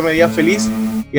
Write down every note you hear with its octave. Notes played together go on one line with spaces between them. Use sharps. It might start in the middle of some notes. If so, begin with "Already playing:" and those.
A2